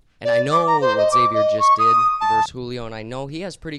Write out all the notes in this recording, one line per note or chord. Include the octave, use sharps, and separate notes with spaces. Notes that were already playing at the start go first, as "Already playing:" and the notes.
D5
D6
A#5
C5
D#5
D6
D#5
C#6
D#6
A5